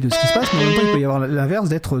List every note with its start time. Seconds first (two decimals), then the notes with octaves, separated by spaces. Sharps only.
0.12 E4
0.42 E2 C#5
0.57 G#3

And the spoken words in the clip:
de ce qui se passe, mais en même temps, il peut y avoir l'inverse d'être